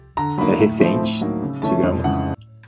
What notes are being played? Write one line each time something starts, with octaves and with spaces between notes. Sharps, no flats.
D3 A#5
F#3 A#3 D#4 B5
A2
F3 A3 C4 D#4
A2
F#3 A#3 D#4
C#3
E3 A3 C#4 A5
F2
C#3 E3 G#3 F#5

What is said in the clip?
é, recente, digamos.